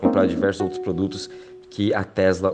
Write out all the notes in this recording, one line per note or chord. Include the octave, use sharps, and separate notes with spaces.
G#3 A#3 C4 C#4 D#4
F#4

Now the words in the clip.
comprar diversos outros produtos que a Tesla